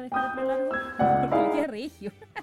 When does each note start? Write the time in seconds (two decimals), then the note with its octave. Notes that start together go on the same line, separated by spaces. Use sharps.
0.12 G5 D#6 G6
0.37 C5
0.71 E6 G#6
0.99 C#2 D5 F#5
1.31 D#4 E4 G#4 D5 F5